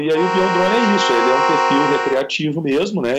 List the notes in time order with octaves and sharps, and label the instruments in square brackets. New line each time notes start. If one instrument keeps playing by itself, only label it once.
[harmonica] C4 F#4 A#4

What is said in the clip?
E aí o Bion Drone é isso. Ele é um perfil recreativo mesmo, né?